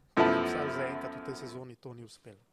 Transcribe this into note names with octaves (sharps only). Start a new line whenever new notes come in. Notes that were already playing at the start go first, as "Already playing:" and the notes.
F#2 F3 A3 B3 E4 A5